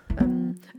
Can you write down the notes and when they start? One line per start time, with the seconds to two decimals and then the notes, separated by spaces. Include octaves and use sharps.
0.10 E3
0.20 D#3 B3